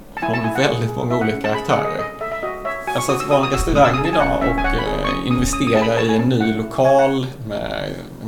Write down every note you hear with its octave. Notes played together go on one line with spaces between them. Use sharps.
A5
E4 G#5
A5
E4 G#5
F#5
G#4
G#4
E4 E5
F#5
C#4
A5
G#4 B5
F#5
G#4
D#5
A4 D#5
A4 E5
E5
F#4 D#5
C#5 E5
F#4 G#5
C#6
F#4 D#6
E6
F#4 D#6
D#6
F#4 E6
C#4 D#6
E6
G#4 D#6
A5
G#5
C#4 F#5
C#4 E5
G#5
C#5 F#5
B5
G#4
C#6
C#4 D#6
C#4 D#6
C#4 D#6
D#6
G#4 A5
B5
C#5 A5
G#5
C#4 A5
E4 F#5
E4
C#5 G#5
F#5